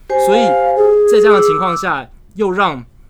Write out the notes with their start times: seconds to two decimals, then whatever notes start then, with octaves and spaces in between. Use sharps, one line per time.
0.10 G4 C5 G#5
0.33 F5
0.77 G#4
1.31 D6 E6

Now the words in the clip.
所以在这样的情况下，又让